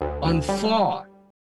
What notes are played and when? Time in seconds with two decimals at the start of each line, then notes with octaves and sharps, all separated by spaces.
0.01 D2
0.25 D2
0.49 G3